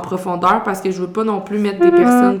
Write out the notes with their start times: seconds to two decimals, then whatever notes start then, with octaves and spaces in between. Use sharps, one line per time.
1.80 F4
1.91 F4
2.03 B3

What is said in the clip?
profondeur parce que je veux pas non plus mettre des personnes